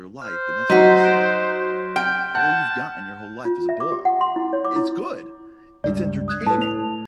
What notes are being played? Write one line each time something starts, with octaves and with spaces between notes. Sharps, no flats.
C5 F6
F#3 D#4 F#4 C6 B6
F#6 D7 E7
G5 F6 G6
F#5 A5 F#6 G6
F4
E5
D6
G4
F#5
C6
E4
C#5
D6
E4
C#2 G2 D5
D#6 F#6 G#6
A2 B4 A5
F7